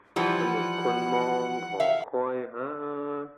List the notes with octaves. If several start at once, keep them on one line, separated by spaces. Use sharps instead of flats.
E3 F3 G3 F#5
E5 F5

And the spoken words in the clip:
มันแบบคนมองขอคอยหา